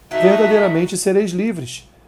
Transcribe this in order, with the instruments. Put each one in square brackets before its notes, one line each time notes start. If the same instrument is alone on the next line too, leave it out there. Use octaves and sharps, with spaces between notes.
[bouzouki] F#3 A3 [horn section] D#4 [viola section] F#4 [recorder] E5